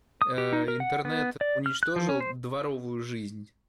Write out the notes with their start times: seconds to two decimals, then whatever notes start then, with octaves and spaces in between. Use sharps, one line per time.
0.22 D#6
0.38 G4
0.53 D#4
0.68 A#4
0.80 F#5
1.05 B3
1.41 D5
1.66 F6
1.83 F#6
1.96 F3
2.09 C#4
2.21 C5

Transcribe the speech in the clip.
э, интернет уничтожил дворовую жизнь.